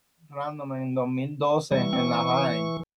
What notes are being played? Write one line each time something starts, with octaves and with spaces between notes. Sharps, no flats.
E3 G3 C#6
C4